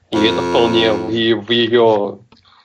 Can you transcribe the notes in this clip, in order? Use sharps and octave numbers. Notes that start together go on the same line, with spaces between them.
F2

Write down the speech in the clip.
И это вполне в, в ее,